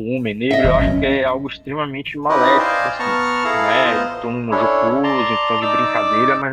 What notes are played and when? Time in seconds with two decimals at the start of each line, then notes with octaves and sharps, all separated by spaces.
0.51 D#5 E5
0.64 D#1
0.80 F#1 F#2 B2 C#4
2.29 C#4 D#4 E4 G4 B4 D#5
2.59 C5 D5 D#5 F5 G5 G#5
3.00 B3 A5 A#5 C#6 F6
3.44 E4 G#4 A4 F5 A#5
3.85 B3 F4 C5 D#5
4.51 C#4 D4 E4 A4 C#5
5.03 D5 A5 A#5 C6
5.62 D#4 D5 D6 E6